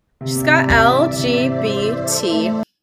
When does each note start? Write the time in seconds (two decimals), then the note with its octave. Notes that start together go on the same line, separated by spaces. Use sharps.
0.20 C3 D5 E5
0.43 C3
0.67 G3
0.90 E3
1.14 C3 C5 D5
1.37 C3
1.61 G3
1.84 E3
2.07 A4
2.31 A3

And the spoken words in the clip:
She's got LGBT